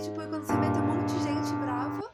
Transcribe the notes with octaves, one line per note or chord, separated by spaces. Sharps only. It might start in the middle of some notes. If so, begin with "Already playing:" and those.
Already playing: G#2
G2 A#2